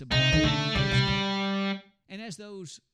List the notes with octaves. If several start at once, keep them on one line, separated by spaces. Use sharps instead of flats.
C3 D#4
D#3
D3 A3
C#3 G3
C3
C#3